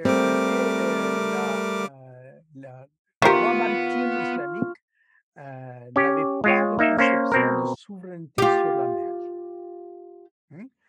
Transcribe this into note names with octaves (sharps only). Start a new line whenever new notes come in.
G3 A3 C4 A#4 D6
D#3 B3 F4 G4 A#4 C5 E5 C#6
C#4 G4
G#3 F4 C#5
A#3 D#4 E5
A#3 C#4 C5
B2 C4 A#4
F4 G4